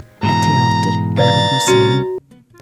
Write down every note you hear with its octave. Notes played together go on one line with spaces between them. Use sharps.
G#2 B2 E3 A#5
B4 D5 F5 A#5 A6
C2 C#4 F#4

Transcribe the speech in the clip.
et teater eller et museum.